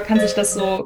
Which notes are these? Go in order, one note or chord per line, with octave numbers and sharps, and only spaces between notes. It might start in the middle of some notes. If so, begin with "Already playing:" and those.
F#3 C5 D#5
F#3
C#5